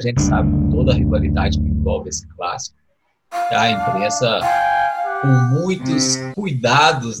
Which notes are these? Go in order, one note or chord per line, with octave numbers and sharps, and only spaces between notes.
F#1 D2 G3 D4
F5
D4
F5 G5 G#5
G4 F#5
C3